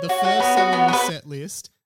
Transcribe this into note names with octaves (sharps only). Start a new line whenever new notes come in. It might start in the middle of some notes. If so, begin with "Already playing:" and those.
Already playing: C#5
F#4
F#4
B3
F#4
B3
B3 B4